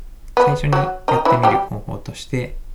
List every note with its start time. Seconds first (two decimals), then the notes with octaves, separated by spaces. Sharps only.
0.37 B3
0.73 F#3 F#4
1.08 D#3 D#4
1.25 E3 E4
1.43 G3 G4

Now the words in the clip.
最初にやってみる方法として